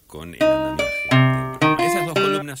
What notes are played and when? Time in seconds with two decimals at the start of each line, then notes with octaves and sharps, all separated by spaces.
0.41 D#4
0.79 D5
1.11 C3
1.61 D#3
1.79 F4
2.16 G3